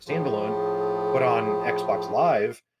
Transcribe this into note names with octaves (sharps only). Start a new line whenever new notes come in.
A2 F3 G#4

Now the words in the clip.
standalone, but on Xbox Live,